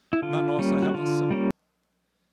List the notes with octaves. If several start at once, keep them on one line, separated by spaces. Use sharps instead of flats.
E4
D3 F4
G3 A#3 C#4
F#4
D3 F4
G3 A#3 C#4